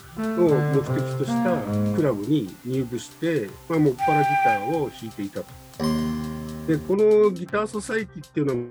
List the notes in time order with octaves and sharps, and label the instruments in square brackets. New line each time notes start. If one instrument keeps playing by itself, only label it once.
[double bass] A3
D3
C3
A#3
G#2
[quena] G5
[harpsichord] D#2 C6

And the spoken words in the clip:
のを目的としたクラブに入部して、まあ、もっぱらギターを弾いていたと。でこのギターソサイティっていうの